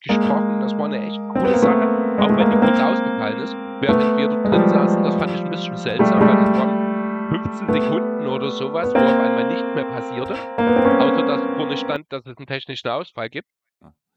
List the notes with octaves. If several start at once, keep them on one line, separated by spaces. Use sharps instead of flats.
G#3 A#3
C4
B3
A#3
A3 B3
G#3
A3
A#3
B3
A#3 C4
A3 B3
G#3
F3 G3
G3 A3
G#3
G3 A3
A3 B3
B3
A#3 C4
A#3
B3
C4
B3 C#4